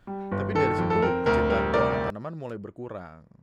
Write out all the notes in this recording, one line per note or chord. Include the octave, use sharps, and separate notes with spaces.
G3
G1
D#3 A4
F2
A4
C4 A#4
D2 A#4
G3 A#4
C3 A#4 D5